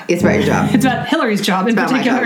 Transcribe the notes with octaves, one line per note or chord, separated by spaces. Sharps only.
F#2 C3 D#3 G#3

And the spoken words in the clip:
It's about your job. It's about Hilary's job in about my particular.